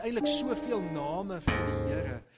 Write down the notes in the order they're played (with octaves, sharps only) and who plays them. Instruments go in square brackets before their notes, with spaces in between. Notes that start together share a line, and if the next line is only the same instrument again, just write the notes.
[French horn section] G#2 E3 D#4 [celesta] D4 D5
[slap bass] D#2 G#2 [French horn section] A4 C5